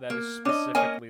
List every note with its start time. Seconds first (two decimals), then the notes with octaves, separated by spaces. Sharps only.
0.10 A#3
0.45 C#4 D4 D#5
0.75 A#3 C#4 D#5 G#5